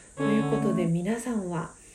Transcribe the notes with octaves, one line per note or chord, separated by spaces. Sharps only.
D3 C#4
D3
A3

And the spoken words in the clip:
ということで皆さんは、